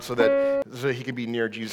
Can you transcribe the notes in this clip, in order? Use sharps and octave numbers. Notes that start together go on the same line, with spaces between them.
C#4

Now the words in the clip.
so that, so that he can be near Jesus?